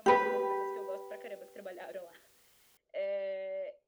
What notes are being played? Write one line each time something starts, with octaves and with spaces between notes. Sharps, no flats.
G4 B4